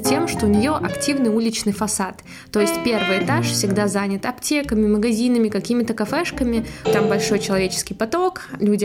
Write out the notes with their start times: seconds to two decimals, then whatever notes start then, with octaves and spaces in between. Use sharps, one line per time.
0.05 A2 C3 C4 G#4 F5
0.37 A#5
0.54 A#2 D4 G5
0.88 D3 C#5 D5
2.58 E4
2.95 F4
3.25 A#2
6.85 A2 D3 F3 A#3 C4